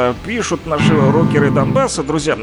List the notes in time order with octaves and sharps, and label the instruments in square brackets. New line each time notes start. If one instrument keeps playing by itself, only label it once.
[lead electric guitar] A2 C3 [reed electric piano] D#3 G#3